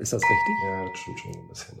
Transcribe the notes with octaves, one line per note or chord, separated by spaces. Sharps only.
A#5 B6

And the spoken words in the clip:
Ist das richtig? Ja, das stimmt schon ein bisschen.